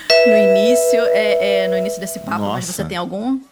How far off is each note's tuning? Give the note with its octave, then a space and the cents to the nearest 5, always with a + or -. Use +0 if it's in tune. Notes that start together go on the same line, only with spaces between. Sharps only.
B4 -15 E5 +0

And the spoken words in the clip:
no início, é, é no início desse papo, Nossa, mas você tem algum?